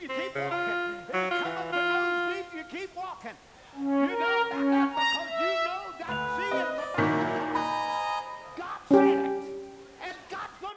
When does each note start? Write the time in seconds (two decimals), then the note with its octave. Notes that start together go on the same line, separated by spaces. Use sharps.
0.09 C4
0.35 C#3
0.51 F4
1.13 F#3
1.31 F4
1.45 E3
1.72 F4
3.75 C#4
4.09 A#4
4.52 C#4
4.93 A#5
5.28 E5
6.08 D2 B4 F7
6.51 C4 D#5
6.78 D5
6.98 A#2 D#3 F#3 E4 B6
7.55 D#5 G#5 A#5 B5
8.91 C#4 G4